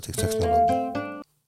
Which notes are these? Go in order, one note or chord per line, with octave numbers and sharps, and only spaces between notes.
A3
A#3
C4
D4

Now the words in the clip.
tych technologii?